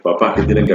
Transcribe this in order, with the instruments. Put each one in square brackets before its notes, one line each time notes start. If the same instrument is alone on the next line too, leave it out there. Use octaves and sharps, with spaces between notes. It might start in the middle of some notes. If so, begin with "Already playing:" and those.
[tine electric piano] D2 C#3 F3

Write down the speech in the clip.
papás que tienen que